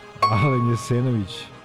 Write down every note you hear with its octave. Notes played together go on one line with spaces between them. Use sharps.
C#6